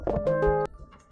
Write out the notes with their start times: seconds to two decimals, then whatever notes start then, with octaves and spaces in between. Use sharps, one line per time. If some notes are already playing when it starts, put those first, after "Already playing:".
0.10 G#3 D5
0.26 D#3 C5
0.42 D#3 G#4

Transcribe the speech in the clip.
嗯，